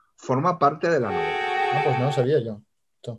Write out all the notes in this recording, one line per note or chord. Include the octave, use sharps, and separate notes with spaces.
F#4 G#4 A4 G5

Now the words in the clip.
forma parte de la novela. Ah, pues no sabía yo.